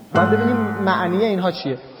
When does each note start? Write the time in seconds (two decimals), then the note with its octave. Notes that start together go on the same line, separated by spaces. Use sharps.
0.15 G#2 A3 F#5 C6 F#6